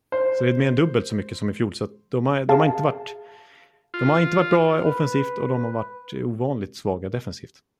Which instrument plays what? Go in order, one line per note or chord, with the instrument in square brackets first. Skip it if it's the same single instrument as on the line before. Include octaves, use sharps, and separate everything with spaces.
[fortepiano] C5
[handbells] G#4 F5 A5
[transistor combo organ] F4
[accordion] B4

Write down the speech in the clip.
så det är mer än dubbelt så mycket som i fjol. Så de, har, de, har inte varit, de har inte varit bra offensivt och de har varit ovanligt svaga defensivt.